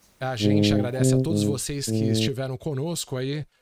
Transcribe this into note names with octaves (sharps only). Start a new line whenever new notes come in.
G#2
C3
G#2
A2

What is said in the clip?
a gente agradece a todos vocês que estiveram conosco aí